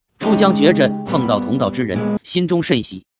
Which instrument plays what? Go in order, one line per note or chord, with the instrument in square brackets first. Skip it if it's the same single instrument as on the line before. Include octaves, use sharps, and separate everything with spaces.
[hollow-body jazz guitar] C#3 G#3 D#4 G4
A#2 G3 B3
A#2 G#3 B3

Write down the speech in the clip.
朱江觉着碰到同道之人，心中甚喜。